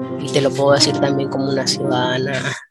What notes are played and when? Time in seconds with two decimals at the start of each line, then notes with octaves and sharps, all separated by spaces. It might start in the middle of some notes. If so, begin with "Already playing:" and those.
Already playing: C3 C4
0.09 F3
0.29 C3
0.48 F3
0.67 A#2 D4
0.77 D#4
0.87 G3 F4
1.07 A#2
1.26 G3
1.46 C3
1.65 D#3 G3
1.74 F4
1.84 C3 D#4
2.04 D#3 G3
2.24 C3